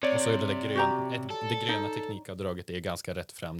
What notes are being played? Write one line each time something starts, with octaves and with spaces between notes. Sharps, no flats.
C3 C#5 D5
F#4 G4 A#5
A4
D#4